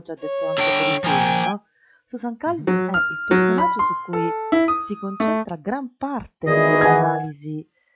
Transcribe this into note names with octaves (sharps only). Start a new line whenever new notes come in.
C#5
D3 D4 G5
F3 A#3 G5 G#5
F#3
F6
F#3
B5
C6
A4
E4
D#6
A3
G#1 E2 D#3 E3 G#4 D5 D#5
F#5 G#5 G#6